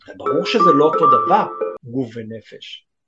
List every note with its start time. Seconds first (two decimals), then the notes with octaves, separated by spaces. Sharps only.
0.26 G#4 C5 E6
0.60 F4 D6
0.93 A4 C5 E6
1.03 D6
1.12 E6
1.27 F4
1.61 A4 C5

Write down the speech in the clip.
ברור שזה לא אותו דבר גוף ונפש